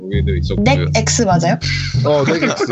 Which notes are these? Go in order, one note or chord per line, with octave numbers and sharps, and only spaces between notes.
D#2 C#3 F#3
A1
F2 D3 F3
C#3 E3 B3
F#1 C#3
B2 D3 E3 A3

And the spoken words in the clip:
거기도 있었고 넥 X 맞아요? 어, 넥엑스.